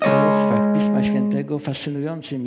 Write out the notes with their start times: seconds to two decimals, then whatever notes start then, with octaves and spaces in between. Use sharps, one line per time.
0.02 G#3 C#5 D#5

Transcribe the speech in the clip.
proroctwach Pisma Świętego, fascynującym